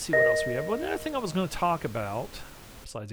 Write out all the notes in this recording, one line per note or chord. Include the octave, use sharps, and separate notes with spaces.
A#4 D#5 A#6